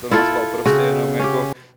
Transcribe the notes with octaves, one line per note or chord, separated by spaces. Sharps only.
E4 F4 A4
C#3 C4 F#4
C#4 G4